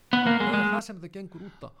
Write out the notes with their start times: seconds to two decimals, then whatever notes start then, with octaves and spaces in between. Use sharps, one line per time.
0.13 B3
0.27 A#3
0.40 G#3
0.54 G#3